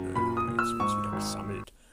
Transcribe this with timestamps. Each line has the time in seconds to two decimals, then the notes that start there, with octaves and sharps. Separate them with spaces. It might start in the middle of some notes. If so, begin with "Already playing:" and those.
Already playing: F#2
0.15 A#2 B5
0.37 D#6
0.48 A#2
0.59 E6
0.80 G#2 C#6
1.12 G#1